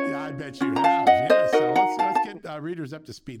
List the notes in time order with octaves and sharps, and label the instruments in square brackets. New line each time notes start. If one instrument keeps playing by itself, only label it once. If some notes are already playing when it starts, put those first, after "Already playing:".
Already playing: [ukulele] C#4 F4 C#5
C#4 F4
A#5
F5 A5
D#5 F#5
C5 D#5
D#4 F#4 A#4 D#5 F#5
F#5 A#5
F5 A5
A5